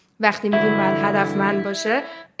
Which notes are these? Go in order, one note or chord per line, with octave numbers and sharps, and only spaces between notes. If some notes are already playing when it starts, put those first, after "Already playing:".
G2 D3 E3 E4 F#4 E5